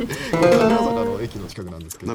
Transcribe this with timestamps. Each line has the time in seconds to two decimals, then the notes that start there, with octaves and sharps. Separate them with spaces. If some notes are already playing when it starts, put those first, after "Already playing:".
0.33 E3
0.42 F3
0.52 A#3
0.61 A3
0.70 A#3